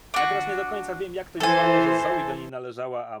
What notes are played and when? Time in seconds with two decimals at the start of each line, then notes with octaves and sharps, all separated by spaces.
0.14 D4 F#4
1.40 E3 A4 C5 G#5